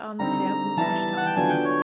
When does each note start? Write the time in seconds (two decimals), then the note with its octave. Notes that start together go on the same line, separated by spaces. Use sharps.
0.19 D3 G3 C4 D#4 A#5
0.77 E3 G3 B3 E4 A5
1.17 F#5
1.26 G5
1.36 D3 F#3 B3 D4 F4 G#5
1.49 G5
1.65 C#5